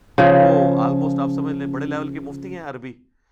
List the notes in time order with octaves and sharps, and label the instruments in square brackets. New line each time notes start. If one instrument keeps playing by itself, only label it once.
[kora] C#3 F3